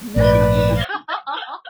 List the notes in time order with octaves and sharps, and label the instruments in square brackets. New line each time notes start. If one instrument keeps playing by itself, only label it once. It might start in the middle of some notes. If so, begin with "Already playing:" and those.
[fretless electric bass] A#1 G#2 A3 [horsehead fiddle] B4 D5